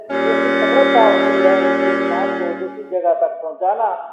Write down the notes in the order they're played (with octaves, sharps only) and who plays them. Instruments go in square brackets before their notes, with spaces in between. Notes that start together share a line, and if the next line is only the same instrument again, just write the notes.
[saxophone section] A#2 G3 C#4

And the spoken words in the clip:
जिसकी समृद्धता होती है इस इंसान को दूसरी जगह तक पहुंचाना,